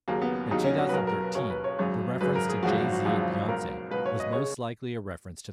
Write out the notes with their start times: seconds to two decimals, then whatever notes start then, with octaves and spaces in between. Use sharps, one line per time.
0.08 D#2 C#3 F#3 A#3
0.22 B3
0.51 D#2 C#3 F#3 D#4
0.64 C#4
0.79 F#4
0.89 B4
0.93 B1 B2 F#3 A#4
1.07 A#4
1.22 B4
1.35 B1 B2 F#3 C#5
1.50 B4
1.64 C#5
1.78 G#1 F#2 C#3 F#3 C#5
2.21 G#1 F#2 C#3 F#3 B4
2.35 A#4
2.49 G#4
2.63 G#1 F#2 C#3 F3 F#4
2.78 F#4
2.92 F#4
3.05 G#1 F#2 C#3 F3 F#4
3.48 C#2 B2 F#3 A#4
3.91 C#2 B2 F#3 B4
4.06 C#5
4.20 D#5
4.33 C#3 C#5